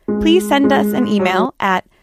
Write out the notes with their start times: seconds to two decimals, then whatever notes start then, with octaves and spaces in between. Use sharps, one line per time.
0.08 G#3
0.64 G#3
1.19 F#3